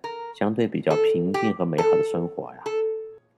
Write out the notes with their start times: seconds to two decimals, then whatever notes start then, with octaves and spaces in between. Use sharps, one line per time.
0.04 A#4
0.90 A4
1.34 G4
1.78 A4
2.66 A4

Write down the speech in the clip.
相对比较平静和美好的生活呀。